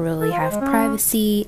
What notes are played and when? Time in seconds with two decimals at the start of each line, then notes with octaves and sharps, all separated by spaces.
0.21 A4
0.31 F4
0.41 C5
0.51 G#3
0.61 C#4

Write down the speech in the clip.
really have privacy.